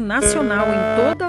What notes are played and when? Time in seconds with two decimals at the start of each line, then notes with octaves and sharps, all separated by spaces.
0.21 G#3
0.40 G#3
0.59 A3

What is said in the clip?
nacional em toda